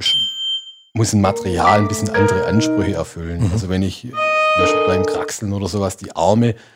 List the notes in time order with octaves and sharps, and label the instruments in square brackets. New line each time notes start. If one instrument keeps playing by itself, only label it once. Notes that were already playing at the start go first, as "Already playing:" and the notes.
[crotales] G7
[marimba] A#3 [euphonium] A#4
[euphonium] A3 [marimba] A#5 [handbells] D6 B6
[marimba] B2 B4 [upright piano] A#4 [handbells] G#6
[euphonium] D#4
[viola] D#5
[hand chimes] D4 A4 A#4